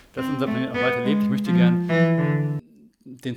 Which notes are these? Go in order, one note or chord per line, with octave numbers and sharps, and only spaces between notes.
C4
A3
B3
G#3
F3
E3
D3